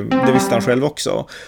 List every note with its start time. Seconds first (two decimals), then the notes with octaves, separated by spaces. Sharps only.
0.11 C4
0.23 A#3
0.35 G3